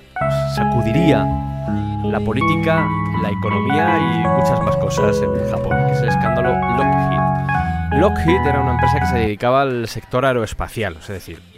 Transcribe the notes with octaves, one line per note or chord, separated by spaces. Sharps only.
F#5
C#2 E5
G#3 G#5
C#3
C#2
G#2
G#3
E3 C#6
G#2 B5
F#2 B5
C#6
G#3 B5
F#5
G#5
E3 B5
F#2 C#5
C#2 C#5
G#3 B4
B2
C#2 F#5
F#2 G#5
E5
F#3 F#5
C#6
C#3 G#5
F#2 G#5
G#5
E2 F#5
G#3 G#5
B2 B5
F#5
E2
G#5
B5
F#2 F#5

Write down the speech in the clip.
pues, sacudiría la política, la economía y muchas más cosas en Japón, que es el escándalo Lockheed. Lockheed era una empresa que se dedicaba al sector aeroespacial, es decir,